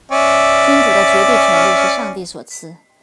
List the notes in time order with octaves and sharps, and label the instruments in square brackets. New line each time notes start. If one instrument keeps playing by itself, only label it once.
[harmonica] C#4 D5 E5